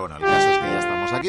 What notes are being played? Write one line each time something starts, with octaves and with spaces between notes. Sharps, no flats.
G2 D3 G#3 D4 F4 G4
D2 D3 F3 F4